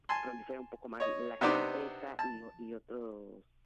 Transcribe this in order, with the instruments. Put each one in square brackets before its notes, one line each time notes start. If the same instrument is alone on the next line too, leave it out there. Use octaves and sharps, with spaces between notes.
[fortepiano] G#5 A5 C6
C#5 D#5
C3 B3 D4 D#4 C5 D6
A5